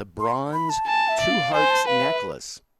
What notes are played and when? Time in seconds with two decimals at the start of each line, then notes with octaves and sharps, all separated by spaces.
0.20 C6
0.53 B5
0.70 A5
0.86 G#5 A5
1.08 E5
1.20 D5
1.31 F5
1.54 C5 G#5
1.70 A5
1.87 B4 F5
2.04 E5